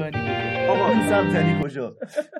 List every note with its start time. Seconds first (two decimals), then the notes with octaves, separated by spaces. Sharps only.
0.14 A#2 G4
0.27 F4
0.40 G4
0.55 C5
0.75 A#4
0.88 A#4
0.95 G2 G4
1.35 F4